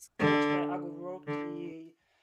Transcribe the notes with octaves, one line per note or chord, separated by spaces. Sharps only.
D3
D3